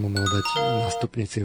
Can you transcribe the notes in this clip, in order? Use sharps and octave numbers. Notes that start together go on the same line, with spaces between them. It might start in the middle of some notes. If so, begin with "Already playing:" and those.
F#6
D#6
A#5
A#4 F5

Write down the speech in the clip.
mu mal dať na stupnici